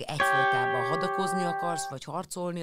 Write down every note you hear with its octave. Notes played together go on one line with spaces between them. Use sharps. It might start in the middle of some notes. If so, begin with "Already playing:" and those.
G4 C#5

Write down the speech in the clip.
egyfolytában hadakozni akarsz, vagy harcolni,